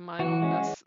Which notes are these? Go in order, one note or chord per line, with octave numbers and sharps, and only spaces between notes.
E3 F#4
G#3 C#4